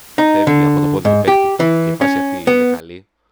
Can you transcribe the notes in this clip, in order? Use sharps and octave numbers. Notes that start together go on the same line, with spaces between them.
D#4
D3
G#2
G4
E3
C#4
B3